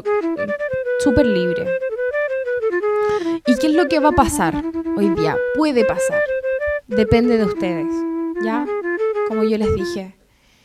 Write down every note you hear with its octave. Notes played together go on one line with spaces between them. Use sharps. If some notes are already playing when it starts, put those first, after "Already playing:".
G#4
E4
D5
D5
D5
C5
B4
C5
C5
A4
B4
D5
C5
B4
A4
F4
G#4
F4
E4
D5
C5
D5
C5
C5
F4
E4
D4
E4
D4
E4
E4
E4
E4
G#4
B4
C5
C5
D5
C5
C5
D5
B4
A4
A4
G#4
E4
F4
D4
G#4
F4
A4
G#4
A4
A4
F4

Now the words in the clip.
súper libre. ¿Y qué es lo que va a pasar hoy día? Puede pasar. Depende de ustedes, ¿ya? Como yo les dije,